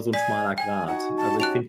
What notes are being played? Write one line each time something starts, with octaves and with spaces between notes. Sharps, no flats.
D5 G#5 B6
G5 G#5
D#4 F#4 F#5 G#5
A5
C#4 G4 A5 F#6 D7 F7